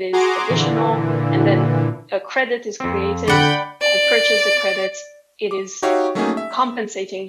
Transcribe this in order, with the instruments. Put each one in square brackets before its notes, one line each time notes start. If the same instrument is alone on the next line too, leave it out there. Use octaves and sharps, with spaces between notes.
[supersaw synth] F#4 G#4 A#5 C6 D6
A#2 D3 E3
[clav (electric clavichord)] F2 C4
[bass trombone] D3 [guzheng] D5 F#5 [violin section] G5 B5 G6
[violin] D5
[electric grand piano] D6
D#4 F#4 G4 C#5 E5 F5
F#3 A3 A#3 C#4 D#4 G#4
E5